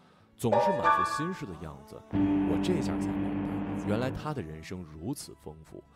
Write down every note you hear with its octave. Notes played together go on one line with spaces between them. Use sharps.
B4 D5 G#5 A#5
A5 C#6 D6 F#6 G#6
G#1 G2 D#3 D4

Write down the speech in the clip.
总是满腹心事的样子，我这下才明白，原来他的人生如此丰富。